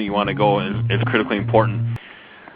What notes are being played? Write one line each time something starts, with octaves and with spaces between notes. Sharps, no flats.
G3
C#3
C#3
G#3
A#2
A#2
C4
C4
A#2
A#2
A#2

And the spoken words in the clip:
you want to go is, is critically important.